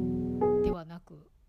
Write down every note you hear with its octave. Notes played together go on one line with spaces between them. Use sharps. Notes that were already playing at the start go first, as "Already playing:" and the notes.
Already playing: E2 B2 F#3
G#4